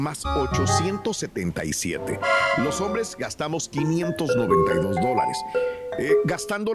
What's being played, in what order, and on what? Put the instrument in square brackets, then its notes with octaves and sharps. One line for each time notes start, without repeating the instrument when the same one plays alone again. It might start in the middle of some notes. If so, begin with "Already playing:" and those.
[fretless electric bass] D2 [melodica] C#4 D6 D#6
[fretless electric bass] G2 C3 F#3 [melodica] F#4 D#5
[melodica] G4 G#4 D#5
[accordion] G2 C3
C#5 E5 F5 B5 C6 F6
D#2 F#3 D6
[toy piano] E4
D#5
B4
G4
C5
F#5
A5
B4
E5
G#4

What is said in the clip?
más, 877. Los hombres gastamos 592 dólares. Eh, gastando